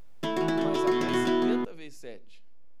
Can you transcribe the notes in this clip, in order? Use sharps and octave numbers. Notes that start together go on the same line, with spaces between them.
A3 E4
E3 F#4
E4
A3 F#4
A3 E4
B2 F#4
E4
B2 F#4
B2 E4
B3